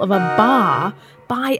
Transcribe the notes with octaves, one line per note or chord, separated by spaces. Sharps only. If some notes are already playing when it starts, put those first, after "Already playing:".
D#4 F#4 A#4 D#5 F#5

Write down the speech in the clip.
of a bar by